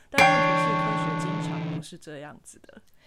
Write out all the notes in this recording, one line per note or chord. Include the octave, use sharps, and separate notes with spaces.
D3 E3 D4 C#5 G5 C7 D7